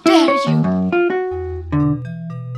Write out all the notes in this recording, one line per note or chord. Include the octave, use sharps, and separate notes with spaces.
E4
C#5
D#2
F#2
F4
F#4
D3